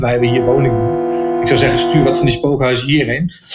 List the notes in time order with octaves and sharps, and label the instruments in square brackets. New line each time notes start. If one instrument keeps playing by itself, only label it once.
[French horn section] E3 B3 F4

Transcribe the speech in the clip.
Wij hebben hier woningen ik zou zeggen, stuur wat van die spookhuizen hierheen.